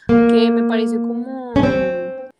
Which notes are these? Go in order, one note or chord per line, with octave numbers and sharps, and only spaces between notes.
A#3
C#4
C4